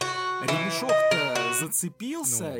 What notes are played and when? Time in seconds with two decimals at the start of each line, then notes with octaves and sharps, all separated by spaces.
0.01 F#4
0.48 E3
0.89 D#5
1.11 A#4
1.35 F#4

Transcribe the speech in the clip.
Ремешок-то зацепился, Ну.